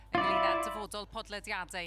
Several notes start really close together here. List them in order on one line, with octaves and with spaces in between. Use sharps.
F4 D5 E4